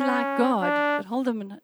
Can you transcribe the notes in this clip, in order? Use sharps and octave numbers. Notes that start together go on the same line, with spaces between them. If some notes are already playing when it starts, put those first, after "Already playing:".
Already playing: C#4
D4